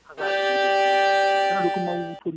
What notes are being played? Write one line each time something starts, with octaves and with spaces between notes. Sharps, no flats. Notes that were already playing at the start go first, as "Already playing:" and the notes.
G4 D5